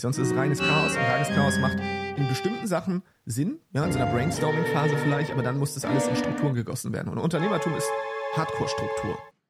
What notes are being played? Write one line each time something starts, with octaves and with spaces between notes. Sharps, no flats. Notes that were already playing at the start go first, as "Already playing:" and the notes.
F3 D#4 F#4
D#2 F#3 C#4 G4 E6 F#6
A#4 C5 C#5 D#5 F5
F#2 C3 G3 G#3 G#6
G4
G4
D2 G2 C3 F5
B2 D3 A4 A#4
A#3 B3 D4 D#4 D5
A4 C#5 G#5 C6 A6